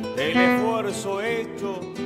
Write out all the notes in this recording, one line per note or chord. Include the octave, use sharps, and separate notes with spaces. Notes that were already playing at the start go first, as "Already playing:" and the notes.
B3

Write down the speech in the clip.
el esfuerzo hecho